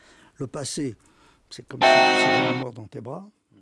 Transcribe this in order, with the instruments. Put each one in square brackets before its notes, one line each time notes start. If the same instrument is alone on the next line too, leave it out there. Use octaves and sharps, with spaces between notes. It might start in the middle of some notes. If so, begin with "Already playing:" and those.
[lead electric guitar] C4 D#4 [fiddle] F#4 [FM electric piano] E5 G5 A5